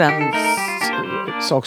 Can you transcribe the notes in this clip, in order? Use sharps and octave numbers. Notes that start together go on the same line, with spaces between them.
D#3 G4
A4
A3 D#4 A#4
A#4
G3 G4
F4
A#3 D4 G4
C5
G3 C5
A#3 D4 D5